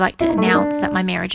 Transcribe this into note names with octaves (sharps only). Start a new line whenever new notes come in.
E4
D#4
A3
A#3
D4